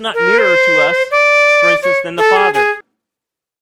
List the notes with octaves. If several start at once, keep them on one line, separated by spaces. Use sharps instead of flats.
A#4
C5
D5
C#5
A4
G#4
G#4